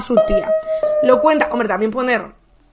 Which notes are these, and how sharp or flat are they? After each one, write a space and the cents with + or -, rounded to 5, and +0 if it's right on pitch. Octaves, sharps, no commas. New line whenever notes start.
D#5 +30
D#5 -45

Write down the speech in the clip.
su tía. lo cuenta. Hombre, también poner